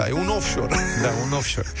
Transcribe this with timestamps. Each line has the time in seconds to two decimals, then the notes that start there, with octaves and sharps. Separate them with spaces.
0.16 C#4
0.44 D2
0.72 F#3
1.00 C#3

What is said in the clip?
Da, e un offshore. Da, un offshore.